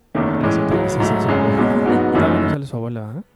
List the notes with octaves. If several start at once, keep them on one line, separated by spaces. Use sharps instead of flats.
F#1 E2 D#3 A3 C#4
A2 E3 G#3 C#4
C#2 C#3 F#3
G#2 F#3 A3
G#1 F#2 C#3 G#3
F#1 E2 B2 G#3 C#4
G#2 F#3 B3 D#4 F#4
F#1 F#2 E3 A3 D#4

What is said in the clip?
Las otras La las abuela. hacía su abuela. Todavía no sale su abuela, ¿verdad?